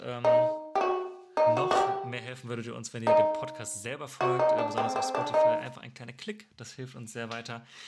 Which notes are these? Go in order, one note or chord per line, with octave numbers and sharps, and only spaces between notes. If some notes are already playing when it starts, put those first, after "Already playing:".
D#4
G4
F#4
D#4
F#4
F#4
G4
D#4
F#4
D#4
D4
C4
C4
D4
D#4